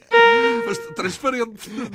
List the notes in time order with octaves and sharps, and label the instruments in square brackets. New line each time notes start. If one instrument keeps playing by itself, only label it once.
[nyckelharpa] A#4